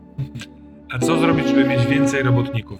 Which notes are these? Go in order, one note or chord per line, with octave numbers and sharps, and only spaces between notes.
B3 C#4 E4 G4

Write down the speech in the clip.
A co zrobić, żeby mieć więcej robotników?